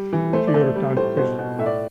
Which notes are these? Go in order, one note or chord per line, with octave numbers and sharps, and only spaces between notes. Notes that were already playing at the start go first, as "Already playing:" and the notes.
Already playing: G3
E3
A3 C5
D5
A3
C5
G3
A2 C5
B2 C5
B2
A2 E5
D5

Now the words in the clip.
Se joudutaan